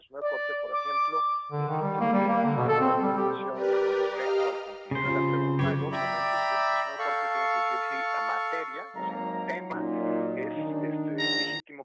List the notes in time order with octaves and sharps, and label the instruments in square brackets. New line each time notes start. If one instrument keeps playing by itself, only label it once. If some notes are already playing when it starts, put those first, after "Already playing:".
[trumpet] D5
D6
[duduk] D3
D#3
G3
A#3
G3
A#3
D3
B2
A4
C4
G3
G4
[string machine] G4 A#4 B4 D5
G4 D#5 F5 A#5 F6
[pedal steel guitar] C#3 C5
[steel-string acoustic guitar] G3 C4 F4
[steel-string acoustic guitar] C#3 F#3 B4 [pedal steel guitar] G4 C#5
[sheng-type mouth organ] D5 E5 G5 A#5 B5
A4 F5 C#6
[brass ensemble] G#1 A#3 A#5 [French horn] F#3
[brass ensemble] A#2 F#4 [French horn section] C#4 D#4
[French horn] D#3 [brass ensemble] D4
[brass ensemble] A#1 [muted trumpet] A#5